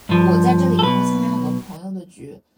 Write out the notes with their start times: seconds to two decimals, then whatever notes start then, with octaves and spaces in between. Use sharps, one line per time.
0.09 G2 F3
0.79 A4
0.83 B1 B2 B4